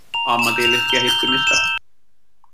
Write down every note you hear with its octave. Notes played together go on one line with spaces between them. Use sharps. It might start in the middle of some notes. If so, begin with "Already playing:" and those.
A#5 F7
E7
E6 G6
F7
A#5 G7
G7
E6 G6 F7
E7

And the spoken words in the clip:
ammatillista kehittymistä.